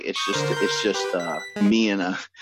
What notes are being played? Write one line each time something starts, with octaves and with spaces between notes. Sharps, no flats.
C#6 D#6 G6
D3 A#4 C5
A#4 C6 G6
G4 B4
B6
G#3